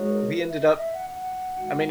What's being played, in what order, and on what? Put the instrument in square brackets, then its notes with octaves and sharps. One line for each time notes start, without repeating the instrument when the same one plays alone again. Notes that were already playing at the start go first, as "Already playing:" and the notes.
Already playing: [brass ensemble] G#3 D#4 F#4 C#5
[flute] B4
A#4
A#4
B4
E5
D#5
E5
F#5
F#5
[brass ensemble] G#2 D#3 G#3 D#4 F#4